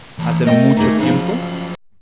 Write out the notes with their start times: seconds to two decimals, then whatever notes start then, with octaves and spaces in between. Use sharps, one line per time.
0.18 E3 C#5
0.45 A3 A#4 D#5 G5
0.77 D#3 A#3 G#4
0.99 C#3 F3 D#4 G#5
1.13 F#3 G#4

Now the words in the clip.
hace mucho tiempo.